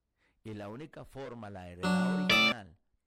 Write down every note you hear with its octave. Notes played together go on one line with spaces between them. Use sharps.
F#3 D4
A2 D5 E5 D#6